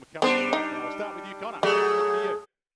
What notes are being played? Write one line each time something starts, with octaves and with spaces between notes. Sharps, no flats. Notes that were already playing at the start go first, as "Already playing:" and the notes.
G3 B3 D4 C5
D#4
F#3 G3 A3 G#4